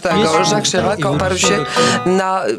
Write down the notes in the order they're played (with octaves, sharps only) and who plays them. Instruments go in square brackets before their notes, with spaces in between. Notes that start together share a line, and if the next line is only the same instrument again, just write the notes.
[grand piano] G2 [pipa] G#3
[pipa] G#3
[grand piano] E3 A3 D4 F4
G1
F2 C3
[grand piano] C2 [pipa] B3
[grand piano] A#2 F#3 A#3 [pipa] B3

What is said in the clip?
tego. Jacques Chirac oparł się na